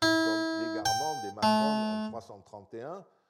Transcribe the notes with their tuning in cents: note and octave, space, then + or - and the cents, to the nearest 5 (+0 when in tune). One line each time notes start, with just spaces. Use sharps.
E4 -30
G5 +0
A3 -35